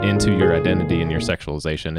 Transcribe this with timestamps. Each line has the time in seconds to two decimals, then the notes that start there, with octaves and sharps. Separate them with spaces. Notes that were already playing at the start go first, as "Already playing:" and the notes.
Already playing: G#1 F4
0.16 G#2 G#3
0.41 F1 G#4
0.66 D#2 D#3 G#3
0.90 C2
1.15 A#2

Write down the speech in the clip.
into your identity and your sexualization.